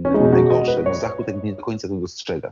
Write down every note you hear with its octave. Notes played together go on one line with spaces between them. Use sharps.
C#4
G#3 D#4
B2
D#4
F#4
D#5
B4
C#5
C#5